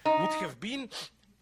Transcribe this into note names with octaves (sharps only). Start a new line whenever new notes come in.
D#4